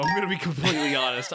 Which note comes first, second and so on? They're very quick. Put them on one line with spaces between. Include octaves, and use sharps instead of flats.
A#5 G#6 A#6 G5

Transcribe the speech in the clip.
I'm gonna be completely honest.